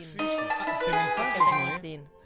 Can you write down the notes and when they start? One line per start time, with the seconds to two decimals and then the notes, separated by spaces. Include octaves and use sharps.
0.19 D#4
0.38 D5
0.50 A5
0.67 E4
0.80 B4
0.93 G#4
1.17 G4
1.40 C6
1.52 G5